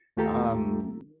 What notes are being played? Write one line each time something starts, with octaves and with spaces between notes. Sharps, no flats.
D#2 A3 F4 G4 A4 A#5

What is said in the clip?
um,